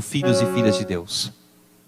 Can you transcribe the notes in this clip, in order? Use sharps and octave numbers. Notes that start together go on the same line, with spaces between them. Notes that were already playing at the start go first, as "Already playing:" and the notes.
F#3 C#4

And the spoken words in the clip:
filhos e filhas de Deus?